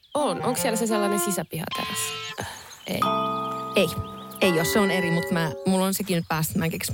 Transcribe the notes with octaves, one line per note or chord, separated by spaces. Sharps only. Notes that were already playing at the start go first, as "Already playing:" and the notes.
C4
D#3
F3
F4
A4 C6
C2 A3 D#6
C#4 G4 B5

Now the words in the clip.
On. Onko siellä se sellainen sisäpihaterassi? Äh, Ei. Ei. Ei, jos se on eri, mutta mä, mulla on sekin nyt päästä, mä en keksi